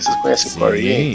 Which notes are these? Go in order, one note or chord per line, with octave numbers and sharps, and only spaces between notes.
G#5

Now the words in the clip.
Vocês conhecem o Corey Henry?